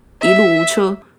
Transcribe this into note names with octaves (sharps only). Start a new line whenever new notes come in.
E5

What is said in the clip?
一路无车，